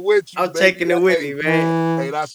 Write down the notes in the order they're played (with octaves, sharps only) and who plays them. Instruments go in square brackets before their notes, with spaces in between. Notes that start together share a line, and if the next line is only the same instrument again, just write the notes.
[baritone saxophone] E3